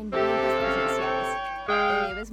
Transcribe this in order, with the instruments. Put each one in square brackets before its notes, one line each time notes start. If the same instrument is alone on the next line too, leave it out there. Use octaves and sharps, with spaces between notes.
[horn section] C3 C4 A4 [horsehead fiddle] G4 E5
[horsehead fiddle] C#4 F5
C#5 G5
[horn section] G#3 G5 [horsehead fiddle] F5